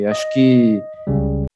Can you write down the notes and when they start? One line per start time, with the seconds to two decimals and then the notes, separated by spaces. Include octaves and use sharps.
0.12 D#5
1.07 C#2 C#3 G3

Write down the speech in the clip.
E acho que